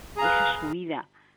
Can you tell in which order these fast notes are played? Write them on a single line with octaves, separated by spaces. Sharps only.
G#4 A#5 F5 B4